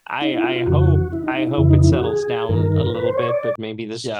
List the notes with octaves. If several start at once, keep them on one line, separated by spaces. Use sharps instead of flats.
D#4
E4
F4
F4
F2 C#3 E3 F#4
E4
D#4
D#4
E4
F2 C#3 E3 E4
D#4
E4
F#4
G#4
G2 D#3 A#4
B4
C5
C#5
D5